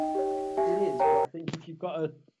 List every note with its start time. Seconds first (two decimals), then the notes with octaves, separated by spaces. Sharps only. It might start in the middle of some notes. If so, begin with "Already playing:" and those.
Already playing: D#4 D#5 G5
0.15 G4 C#5
0.57 G4 E5 G#5
1.00 A#4 C#5 G5 A#5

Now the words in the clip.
It is, but I think if you've got a,